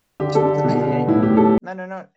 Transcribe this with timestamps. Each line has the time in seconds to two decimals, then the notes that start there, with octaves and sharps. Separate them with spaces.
0.20 D3 G4
0.35 A4
0.42 D3
0.64 B2
0.86 B3
1.07 A2 E4
1.23 G4
1.31 A2
1.37 A4